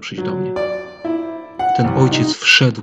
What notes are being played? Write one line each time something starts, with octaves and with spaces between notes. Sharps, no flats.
F#3
D5
E4
F#5
C2
D#4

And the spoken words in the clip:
przyjść do mnie. Ten ojciec wszedł